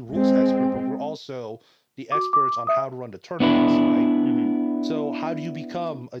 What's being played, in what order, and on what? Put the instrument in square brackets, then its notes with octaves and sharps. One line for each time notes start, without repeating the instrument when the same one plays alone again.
[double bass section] G#3 C4
[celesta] F#4 D6
D6
E5 D#6
[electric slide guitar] B3 D4 E4 B4